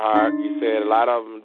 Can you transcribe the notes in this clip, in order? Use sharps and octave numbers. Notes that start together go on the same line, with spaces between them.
D4 D#4 C6 A6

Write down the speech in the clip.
heart. You said a lot of them